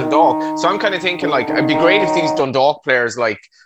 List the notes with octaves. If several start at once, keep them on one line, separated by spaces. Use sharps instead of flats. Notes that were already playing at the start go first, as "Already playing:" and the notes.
Already playing: D#3
D3
D#3
D#3
F#3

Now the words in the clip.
Dundalk. So I'm kind of thinking, like, it'd be great if these Dundalk players, like,